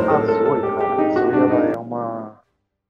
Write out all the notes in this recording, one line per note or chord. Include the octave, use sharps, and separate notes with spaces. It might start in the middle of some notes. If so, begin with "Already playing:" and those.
Already playing: A2 F#3 D#4 A#4 C5
A4
A4
A4
G4
G4
D#4
F#4
D4
D#4